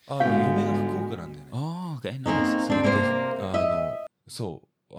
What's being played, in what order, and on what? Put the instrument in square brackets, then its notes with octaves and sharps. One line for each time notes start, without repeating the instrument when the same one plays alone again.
[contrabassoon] G1 [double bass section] G#2 G#3 [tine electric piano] F#4 G6 B6 [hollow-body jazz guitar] F5
[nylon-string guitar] A#3 C4 C#4 D#4
C4 D4
C3 A#3 G4 C5
D#5 E5